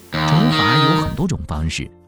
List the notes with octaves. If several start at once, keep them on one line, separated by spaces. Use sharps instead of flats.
D#2
D#3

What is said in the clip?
惩罚有很多种方式。